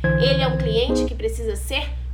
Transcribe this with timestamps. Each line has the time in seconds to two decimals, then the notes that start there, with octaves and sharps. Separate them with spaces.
0.04 D3 E3 C5 G#6
0.89 B3 D#4 G#4 C5